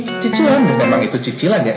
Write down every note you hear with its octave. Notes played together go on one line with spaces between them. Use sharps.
F#3 F#4 F#5
A3 A4
C4
A#3 A#4
F#3 C4 C5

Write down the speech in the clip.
cicilan dan memang itu cicilan ya.